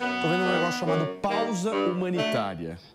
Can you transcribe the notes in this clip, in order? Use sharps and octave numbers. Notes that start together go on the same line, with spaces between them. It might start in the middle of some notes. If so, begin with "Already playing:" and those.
F#2 B3
D#3 G3 A#3
F#2
D#3 G3 A#3
G2
D3 F#3 A3